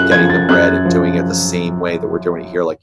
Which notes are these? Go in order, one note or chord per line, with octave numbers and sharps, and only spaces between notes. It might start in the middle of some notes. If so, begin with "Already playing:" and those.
Already playing: F#2 F#6
F3 G#6
A6
F#2 F#6
F3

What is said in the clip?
getting the bread and doing it the same way that we're doing it here, like